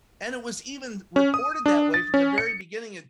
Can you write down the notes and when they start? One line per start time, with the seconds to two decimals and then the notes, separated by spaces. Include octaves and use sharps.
1.16 C#4
1.34 D#6
1.66 D4
1.94 A6
2.14 C#4
2.38 C#7